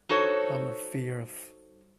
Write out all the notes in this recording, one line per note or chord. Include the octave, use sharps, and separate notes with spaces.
D#4 F#4 A4 C5 C#5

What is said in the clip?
having a fear of